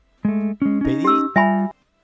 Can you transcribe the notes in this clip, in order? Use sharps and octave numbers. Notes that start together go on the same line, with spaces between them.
G#3 A3
G#3 C#4
C#4 D#4
G4 E6
G3 F4 E5 G#5 B5